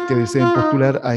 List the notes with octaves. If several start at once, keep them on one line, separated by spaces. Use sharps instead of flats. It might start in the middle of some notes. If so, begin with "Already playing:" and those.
Already playing: F4
F4
D#4